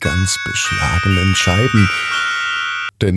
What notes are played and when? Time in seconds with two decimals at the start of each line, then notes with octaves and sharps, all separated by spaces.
0.01 C#6 F#6 G#6 C#7
0.64 D#6 G6 A#6 D7 E7 G7
1.11 C#7 F7
1.35 F#6 A#6
1.75 E6 F6 G6 B6 D7 E7
2.11 C#6 F6 F#6 E7 F7 G7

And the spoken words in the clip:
ganz beschlagenen Scheiben. Denn